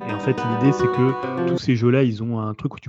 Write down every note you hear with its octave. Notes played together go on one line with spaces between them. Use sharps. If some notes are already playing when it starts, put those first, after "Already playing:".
Already playing: G3 B3
D#4
D#4
B3
G3
F#4
F#4
B3
F#4
C3
F3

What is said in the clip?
Et en fait, l'idée, c'est que tous ces jeux-là, ils ont un truc où tu